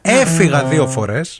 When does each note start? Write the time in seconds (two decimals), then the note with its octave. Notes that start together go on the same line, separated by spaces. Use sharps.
0.24 E3
0.53 C3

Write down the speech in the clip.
Έφυγα δύο φορές.